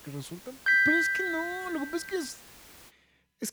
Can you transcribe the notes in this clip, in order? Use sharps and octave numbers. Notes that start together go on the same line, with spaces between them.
G6 B6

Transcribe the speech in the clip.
qué resulta. Pero es que no, lo que pasa es que es. Es